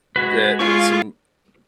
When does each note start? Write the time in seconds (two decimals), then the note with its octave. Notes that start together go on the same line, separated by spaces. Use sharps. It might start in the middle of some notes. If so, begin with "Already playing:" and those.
0.16 G#3 F#4 B4
0.59 G#3 F4 C#6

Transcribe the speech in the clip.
that some